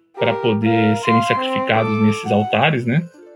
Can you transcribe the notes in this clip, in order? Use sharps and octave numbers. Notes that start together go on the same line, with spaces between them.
G4 A#4
A#4 F5
F5 C6
C4
A4 D6
F#5